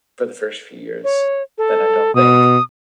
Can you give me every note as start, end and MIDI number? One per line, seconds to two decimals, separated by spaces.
1.04 1.42 73
1.58 2.14 69
2.15 2.57 47
2.15 2.62 87